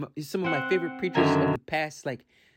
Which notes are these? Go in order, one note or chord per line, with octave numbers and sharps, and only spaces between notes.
C4 F#5
F#2 D3 D#3 E5 G#5 A#5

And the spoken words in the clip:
some of my favorite preachers of the past, like